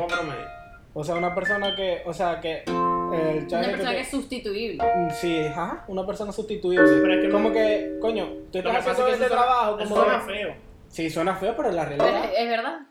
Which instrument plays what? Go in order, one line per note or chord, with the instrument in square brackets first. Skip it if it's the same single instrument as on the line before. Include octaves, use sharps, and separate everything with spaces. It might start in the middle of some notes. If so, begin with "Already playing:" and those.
[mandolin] D#5 F5
[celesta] C7
A6
G7
[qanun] F3 C4 A4
[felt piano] A#4 F5
[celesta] D#4 G4 A#4 C#5 F#6 A6
[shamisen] A3 C4 D5
D5 E5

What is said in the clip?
como promedio. O sea, una persona que, o sea, que el Una persona que es sustituible. Mm, Sí, ajá, una persona sustituible. Pero es que no- como que, coño, tú Lo que estás pasa haciendo es que este trabajo, eso como suena que... feo. Sí, suena feo, pero es la Pero realidad. es, es verdad.